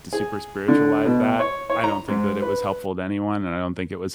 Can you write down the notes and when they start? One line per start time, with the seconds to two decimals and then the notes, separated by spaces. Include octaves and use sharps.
0.13 G#4
0.68 D3
1.05 B2
1.40 C#5
1.70 C#5
1.84 A#5
2.08 G#2
2.42 B4